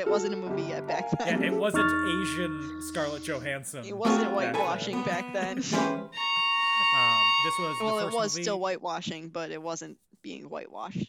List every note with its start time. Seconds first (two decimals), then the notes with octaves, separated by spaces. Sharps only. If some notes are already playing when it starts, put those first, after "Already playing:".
0.05 F#4 A4 F6
0.47 G1 G4
0.87 A#4 F5 G#5
1.31 E3 F#3 G3 A3 A#3 C#4
1.49 G4 A4
1.73 E2 D#4 C#6 F6 A6
4.05 A3 C4 F4 F#4 G#4 A#4
4.54 A4 B4 G#5
4.93 B3
5.73 E3 G#3 C#4 G4 B4 C5
6.13 A#5 C#6